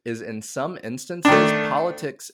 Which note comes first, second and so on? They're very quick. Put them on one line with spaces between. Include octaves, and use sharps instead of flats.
D4 D#3 A3